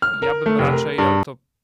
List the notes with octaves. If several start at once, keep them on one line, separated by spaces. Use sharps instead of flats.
F6
A#4
A3
F1
A#4
G2